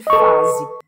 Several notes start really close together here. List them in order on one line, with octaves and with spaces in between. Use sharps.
D#5 C#6 A4 A5 B4